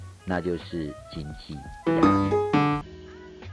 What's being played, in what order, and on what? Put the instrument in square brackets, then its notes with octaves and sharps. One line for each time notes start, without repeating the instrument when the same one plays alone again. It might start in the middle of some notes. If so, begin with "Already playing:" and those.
[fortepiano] E3
[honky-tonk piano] G2 [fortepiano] D#6
[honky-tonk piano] G#4
[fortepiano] D3